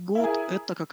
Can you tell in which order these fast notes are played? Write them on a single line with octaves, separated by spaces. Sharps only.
E4 A#4 G#4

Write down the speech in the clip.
год, это как